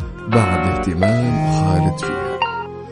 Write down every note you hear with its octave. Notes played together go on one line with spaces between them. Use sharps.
F#3 A#3 D4 F#4 E6
E5
D#3
F#4 G4 F6
A#5 F6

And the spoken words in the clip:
بعد اهتمام خالد فيها